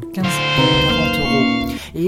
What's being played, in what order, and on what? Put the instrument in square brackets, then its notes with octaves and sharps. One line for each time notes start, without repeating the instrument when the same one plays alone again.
[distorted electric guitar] D2 F5 [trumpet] C5
[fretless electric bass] C3 D#3 [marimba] D#4 B4 A#5
[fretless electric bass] F#1 A#3 [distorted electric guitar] F5
[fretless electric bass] A#2 [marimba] A#3 C#4 [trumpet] C#6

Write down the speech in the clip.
15 et 40 euros. Et